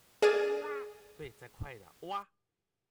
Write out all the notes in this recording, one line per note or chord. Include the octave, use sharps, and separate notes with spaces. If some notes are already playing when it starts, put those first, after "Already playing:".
G#4 D5 F6 A6 D#7